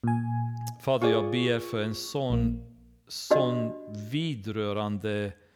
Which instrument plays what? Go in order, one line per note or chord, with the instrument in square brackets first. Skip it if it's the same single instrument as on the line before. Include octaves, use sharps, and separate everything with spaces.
[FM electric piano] A#2 G#5
[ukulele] F4 G#4 D5 [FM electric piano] C#6
[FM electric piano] A#1 A#3
[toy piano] D4 F#4 G4 D#5